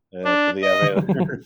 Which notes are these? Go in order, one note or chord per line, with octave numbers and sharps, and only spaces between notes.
D4
D#5